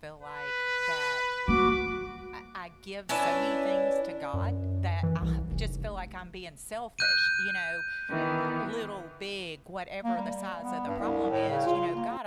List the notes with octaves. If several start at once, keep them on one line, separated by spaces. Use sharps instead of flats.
B4
A#3 F#4 D6
C#4 D4 E4 B4
F#2
E3
C2
F1
F#6 G6 D#7
D#3 E3 B3
A#3
G3
B3
G2
C2
A2
C#3
F4
A#3